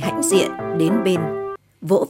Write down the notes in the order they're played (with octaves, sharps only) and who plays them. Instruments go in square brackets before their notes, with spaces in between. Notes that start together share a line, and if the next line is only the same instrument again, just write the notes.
[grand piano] A2 [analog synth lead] E4
[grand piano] F#3 C4 E4 [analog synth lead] G4
[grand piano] A2
F#3 C4 E4
A2